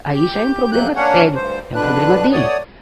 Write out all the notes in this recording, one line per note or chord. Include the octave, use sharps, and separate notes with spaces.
G4 G6
F2 C3 F#3 A#3 F#6 G6
A#3 C#4 D4 C#5 F#5
D2 G2 C5
F2 B2 D3 D4 B4 F#6
A3 B3 C#5 D5 D#6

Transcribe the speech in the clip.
aí já é um problema sério, é um problema dele.